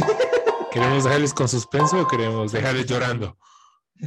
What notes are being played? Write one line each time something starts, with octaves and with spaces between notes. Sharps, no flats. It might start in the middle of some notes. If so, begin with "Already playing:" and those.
E4
A#4
F4
C5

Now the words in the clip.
¿Queremos dejarles con suspenso o queremos dejarles llorando?